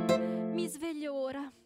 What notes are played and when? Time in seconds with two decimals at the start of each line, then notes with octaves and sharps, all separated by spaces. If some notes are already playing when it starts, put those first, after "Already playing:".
Already playing: F3 A3 E4
0.09 C5 E5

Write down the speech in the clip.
mi sveglio ora.